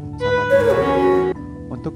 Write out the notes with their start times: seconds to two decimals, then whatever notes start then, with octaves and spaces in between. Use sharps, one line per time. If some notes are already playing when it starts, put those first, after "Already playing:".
0.20 B4
0.50 C#5
0.61 A#4
0.71 F#4
0.81 C#4